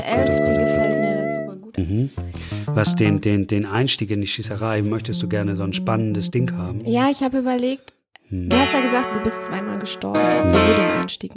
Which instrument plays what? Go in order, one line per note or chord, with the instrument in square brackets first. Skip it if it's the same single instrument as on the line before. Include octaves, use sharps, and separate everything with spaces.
[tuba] D2 [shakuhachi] E5
[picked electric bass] F2
E1
G#2
D3
F3
D#3
[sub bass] A2
F3
F#3
F3
F3
A#2
[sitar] F#3 A3
[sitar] A#2 [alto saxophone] D#4
[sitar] F3 A3 A4